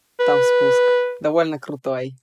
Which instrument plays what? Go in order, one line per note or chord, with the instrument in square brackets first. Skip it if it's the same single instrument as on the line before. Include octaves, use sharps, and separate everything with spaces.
[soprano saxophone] B4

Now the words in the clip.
там спуск. Довольно крутой.